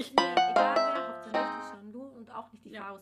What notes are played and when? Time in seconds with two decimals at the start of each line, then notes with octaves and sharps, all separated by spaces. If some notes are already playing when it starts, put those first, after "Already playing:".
0.18 F3 B5
0.37 F#5
0.56 G#3 C4 D#4 F5
0.76 E5
0.95 F3
1.34 G#3 C4 D#4